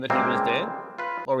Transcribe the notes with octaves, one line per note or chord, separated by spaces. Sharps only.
C#2 C3 G3 G#3 A#3 C4
F4 B4